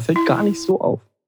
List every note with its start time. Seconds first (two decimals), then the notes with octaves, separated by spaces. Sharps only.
0.16 E4